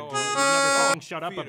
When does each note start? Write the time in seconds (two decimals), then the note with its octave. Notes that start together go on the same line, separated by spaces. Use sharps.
0.13 G#4
0.36 C#4